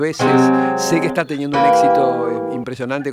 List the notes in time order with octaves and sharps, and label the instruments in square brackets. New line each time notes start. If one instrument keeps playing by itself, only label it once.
[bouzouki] C3 F#3 G#3 C4
E3 A#3 G4 B4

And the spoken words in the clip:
veces. Sé que está teniendo un éxito eh, impresionante